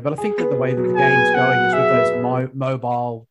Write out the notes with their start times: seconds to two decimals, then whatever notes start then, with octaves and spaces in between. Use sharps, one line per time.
0.18 G#4
0.38 B3
0.57 B2
0.77 F#3
0.96 G#4 G#5
1.15 B3
1.34 B2 F#5
1.54 F#3
1.73 G#4 E5
1.92 B3
2.12 B2